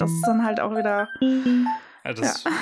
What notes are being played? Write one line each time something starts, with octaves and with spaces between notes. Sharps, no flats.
E3
F5
F5
G6
C4
B3
A5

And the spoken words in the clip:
Das ist dann halt auch wieder. Ja, das ja.